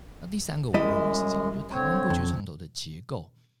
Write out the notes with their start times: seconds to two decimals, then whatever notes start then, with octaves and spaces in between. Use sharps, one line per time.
0.74 F#2 G3 G#3 E4 D#5
1.72 D3 C4 C#5
2.10 F2